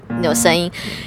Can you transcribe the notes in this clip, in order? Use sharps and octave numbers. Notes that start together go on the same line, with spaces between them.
A#2
A#2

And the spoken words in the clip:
有声音。